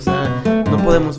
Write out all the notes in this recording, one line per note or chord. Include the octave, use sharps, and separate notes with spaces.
F#4
B2
A3
G#2
G3
B2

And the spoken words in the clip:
sea, no podemos